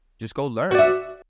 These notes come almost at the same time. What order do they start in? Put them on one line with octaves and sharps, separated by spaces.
F#4 D5 E5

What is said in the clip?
just go learn.